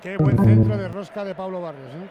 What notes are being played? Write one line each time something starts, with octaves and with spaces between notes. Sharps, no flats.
D#3
C3
A#2
G3
A2